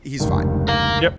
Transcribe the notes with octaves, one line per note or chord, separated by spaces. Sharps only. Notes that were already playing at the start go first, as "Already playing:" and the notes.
F1 C#2 G2 D#3
A#4 F5